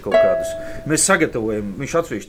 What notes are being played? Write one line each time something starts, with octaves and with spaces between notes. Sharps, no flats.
C#5 E5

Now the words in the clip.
kaut kādus. Mēs sagatavojam, viņš atsviež